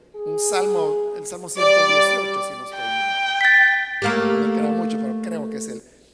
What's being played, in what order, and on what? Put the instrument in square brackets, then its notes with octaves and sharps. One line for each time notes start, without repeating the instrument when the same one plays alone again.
[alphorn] G#4
[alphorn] G3 [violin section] D5
[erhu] G5
[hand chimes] A6 B6
[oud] A3 A#3 G4